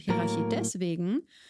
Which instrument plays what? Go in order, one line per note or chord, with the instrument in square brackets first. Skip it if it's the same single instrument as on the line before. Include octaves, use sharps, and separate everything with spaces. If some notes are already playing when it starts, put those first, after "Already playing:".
[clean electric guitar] A2 F#3 A#3 A#4